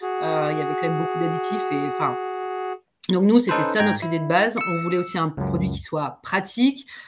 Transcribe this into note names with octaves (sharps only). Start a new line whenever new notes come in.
F#4 G#4
C#4 D#4 A4 B4 C5
G#2 G5 A#5 G#6
E4
E6 C#7
C#2 F#2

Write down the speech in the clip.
Euh, il y avait quand même beaucoup d'additifs et enfin. Donc nous, c'était ça notre idée de base. On voulait aussi un produit qui soit pratique